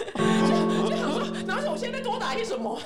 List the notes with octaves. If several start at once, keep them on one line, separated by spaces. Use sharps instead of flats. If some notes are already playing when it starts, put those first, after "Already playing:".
F3 A3 G4 C#5